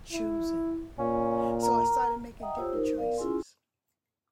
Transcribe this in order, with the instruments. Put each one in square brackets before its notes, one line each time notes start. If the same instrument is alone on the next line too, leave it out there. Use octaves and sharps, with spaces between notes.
[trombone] E4
[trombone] A#2 [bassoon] C#4
[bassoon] A#4
[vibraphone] D#5 E5 F#5 G5 A#5 D#6
F4 G4 C5 C#5 E6
D#4 A#4 C5
B3 A#4 D5 F5
C#4 E4 F4 G#4 G#5 C6